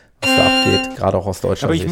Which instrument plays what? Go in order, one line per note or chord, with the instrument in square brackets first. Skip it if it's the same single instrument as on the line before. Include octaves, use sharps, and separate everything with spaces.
[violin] C4 F6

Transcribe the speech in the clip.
was da abgeht, gerade auch aus deutscher Aber ich Sicht.